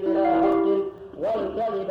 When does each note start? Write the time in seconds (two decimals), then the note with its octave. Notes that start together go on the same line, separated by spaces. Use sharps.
0.06 E4
0.15 D5
0.25 F5
0.34 E4
0.43 G4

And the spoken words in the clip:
بلا حق والكذب